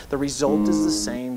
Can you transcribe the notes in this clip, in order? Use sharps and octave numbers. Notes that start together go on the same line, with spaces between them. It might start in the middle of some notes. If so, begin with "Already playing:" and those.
G#2